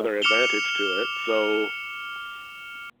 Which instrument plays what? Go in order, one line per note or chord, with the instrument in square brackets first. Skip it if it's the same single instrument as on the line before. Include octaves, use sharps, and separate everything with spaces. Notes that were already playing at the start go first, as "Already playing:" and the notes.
[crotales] D6 F6 C#7 E7 F7 G7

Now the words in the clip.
other advantage to it. So,